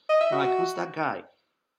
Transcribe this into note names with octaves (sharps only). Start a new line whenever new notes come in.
D#5
E5
F#4